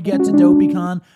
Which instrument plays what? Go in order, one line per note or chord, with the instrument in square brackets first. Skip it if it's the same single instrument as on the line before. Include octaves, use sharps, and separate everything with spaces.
[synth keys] G#3
C#4
F#4
G#3
D4